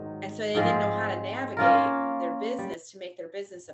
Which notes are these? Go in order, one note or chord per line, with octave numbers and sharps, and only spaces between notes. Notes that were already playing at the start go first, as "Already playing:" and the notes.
Already playing: G#2 D#3 F#3
G#2 F3 G#3 C4
A#3 C#4 F4 A#4
G3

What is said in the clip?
And so they didn't know how to navigate their business to make their business a